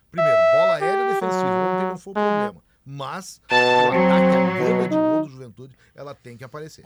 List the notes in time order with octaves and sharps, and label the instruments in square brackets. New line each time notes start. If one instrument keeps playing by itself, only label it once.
[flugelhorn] E5
G4
F#3
G#3
[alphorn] B2 [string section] A5
[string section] F#3 [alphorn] C4
[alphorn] B2
D#4